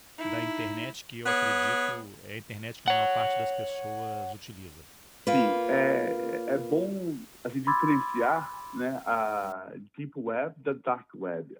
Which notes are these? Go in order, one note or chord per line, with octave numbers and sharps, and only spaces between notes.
D#4 E4
B3 G#4 C#5
C#5 F#5
A#3 F4 B4
B5 C6 D6 E6 G#6 A6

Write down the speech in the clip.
da internet, que eu acredito é a internet que a maior parte das pessoas utiliza. Sim, é, é bom assim, diferenciar né, a Deep Web da Dark Web.